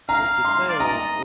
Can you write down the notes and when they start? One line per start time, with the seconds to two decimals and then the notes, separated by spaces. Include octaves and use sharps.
0.09 F5 A#5
0.45 C6
0.69 D5
0.79 D#5 A#5